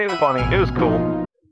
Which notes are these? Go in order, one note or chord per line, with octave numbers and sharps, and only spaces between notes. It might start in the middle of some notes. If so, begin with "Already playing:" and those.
E5 F#5 B5 D#7
A1 B2 G#5 F6
B2 E3 F3 A#3 D#4 F4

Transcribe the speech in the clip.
it was funny. It was cool.